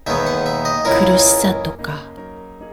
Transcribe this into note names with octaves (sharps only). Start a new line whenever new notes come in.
D#2 D#3 G#3 B3 E5
F#5
E5
D#5
C#2 C#3 G#3 C#4 E4 A#4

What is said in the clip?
苦しさとか